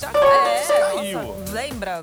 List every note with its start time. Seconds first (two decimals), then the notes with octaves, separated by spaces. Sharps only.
0.14 D5
0.22 B2 G3 C#5
0.45 D5
0.69 D5